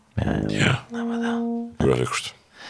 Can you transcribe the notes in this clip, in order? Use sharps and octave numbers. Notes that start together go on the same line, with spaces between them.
G#1
A#3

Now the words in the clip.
Ja, ja. Ja. Nej, men det. Det är riktigt.